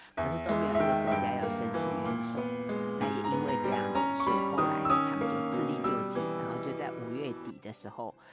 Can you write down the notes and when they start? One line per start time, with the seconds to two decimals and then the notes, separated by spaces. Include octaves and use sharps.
0.17 E2 E5
0.49 G#3 E5
0.75 E5
0.80 D#3 G5
1.07 E5
1.11 G2 G5
1.43 A#3
1.74 E3
2.05 A#2
2.37 B3
2.69 G#3
3.01 G#2 G#5
3.24 A#5
3.32 B3
3.48 A#5
3.64 G3
3.72 G#5
3.95 C#4 A#5
4.20 C#6
4.27 G3 B5
4.58 D#3 D#6
4.85 E6
4.90 C#4 D#6
5.21 A#3
5.52 B2
5.84 G3 E6
6.15 E3